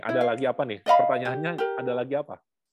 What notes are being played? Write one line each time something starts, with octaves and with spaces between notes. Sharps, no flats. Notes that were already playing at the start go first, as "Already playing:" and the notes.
E4
F5
D5 D#5 F5 B5
G4
G4 A#4